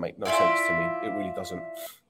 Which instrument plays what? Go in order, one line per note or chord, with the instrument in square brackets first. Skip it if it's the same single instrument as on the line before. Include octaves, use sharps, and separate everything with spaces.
[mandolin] E4 F4 D5 E5